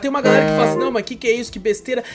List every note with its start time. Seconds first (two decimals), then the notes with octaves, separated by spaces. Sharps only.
0.24 D#3 G#3
0.41 G#3
0.57 D#2
0.75 F4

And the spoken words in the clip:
Tem uma galera que fala assim, não, mas que que é isso, que besteira.